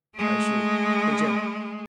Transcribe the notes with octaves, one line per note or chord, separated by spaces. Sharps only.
G#3 A3